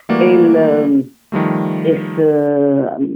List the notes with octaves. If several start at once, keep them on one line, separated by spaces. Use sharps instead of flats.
E3 G3 A3 A#3 F#4 D5
D#3 F3 G3 A3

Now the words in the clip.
él um, es, uh,